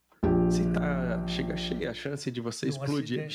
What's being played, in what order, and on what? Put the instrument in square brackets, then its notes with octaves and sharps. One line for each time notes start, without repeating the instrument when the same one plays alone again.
[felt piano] A#1 G4